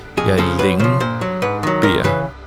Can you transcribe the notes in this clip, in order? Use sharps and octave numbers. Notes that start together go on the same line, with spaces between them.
F2 G#4
C#3 F3 A4
F#2 B4
C#3 F3 C5
A#2 C5
F#3
G#2 B4
D#3 F#3
F2 A#4
C#3 E3 B4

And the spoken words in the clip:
jeg længe beder